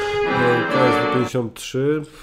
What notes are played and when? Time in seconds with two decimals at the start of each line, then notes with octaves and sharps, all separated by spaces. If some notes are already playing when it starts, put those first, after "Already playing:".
Already playing: G#4
0.24 E3 G3 C4
0.67 D3 F#3 A#3 D4 D5